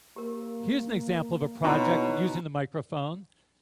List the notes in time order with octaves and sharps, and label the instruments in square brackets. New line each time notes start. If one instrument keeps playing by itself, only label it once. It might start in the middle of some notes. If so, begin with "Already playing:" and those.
[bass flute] A#3 [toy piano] G4 A#4
[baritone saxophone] B2 [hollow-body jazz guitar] D#4 [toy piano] E4 A#5 C6 [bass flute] C#5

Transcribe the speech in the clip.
Here's an example of a project using the microphone.